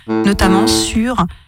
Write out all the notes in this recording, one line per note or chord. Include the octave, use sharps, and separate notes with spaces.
A2
A2